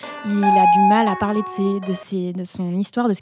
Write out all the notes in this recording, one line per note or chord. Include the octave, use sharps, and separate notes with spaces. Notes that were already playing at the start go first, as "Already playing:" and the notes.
D4
G#5
F#4
D#5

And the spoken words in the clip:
il a du mal à parler de, ses, de, ses, de son histoire, de ce